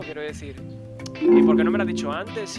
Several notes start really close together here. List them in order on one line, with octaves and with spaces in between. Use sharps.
D#4 F4 A3 C#4 F#4